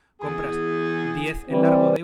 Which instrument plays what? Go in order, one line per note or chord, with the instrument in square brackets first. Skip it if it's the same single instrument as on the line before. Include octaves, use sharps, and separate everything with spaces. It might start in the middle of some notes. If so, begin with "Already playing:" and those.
[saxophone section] E2 G#4
[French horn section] E3 G3 C4